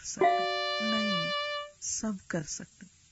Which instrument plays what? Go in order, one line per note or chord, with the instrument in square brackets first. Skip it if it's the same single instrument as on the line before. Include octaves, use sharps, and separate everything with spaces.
[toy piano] F#4 F5 [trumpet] D5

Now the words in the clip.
سکتے۔ نہیں، سب کر سکتے۔